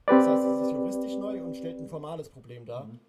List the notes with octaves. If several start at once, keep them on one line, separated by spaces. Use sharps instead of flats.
C4 G4 B4 D5